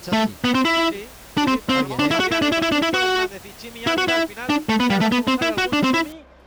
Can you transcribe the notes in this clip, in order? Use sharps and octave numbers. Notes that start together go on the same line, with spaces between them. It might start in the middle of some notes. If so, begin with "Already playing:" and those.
A3
B3
C4
E4
D4
C4
C4
D4
E4
F#4
E4
D4
E4
E4
D4
E4
F#4
E4
F#4
E4
D4
A3
B3
G3
A3
B3
C4
E4
F#4
D4
C4
E4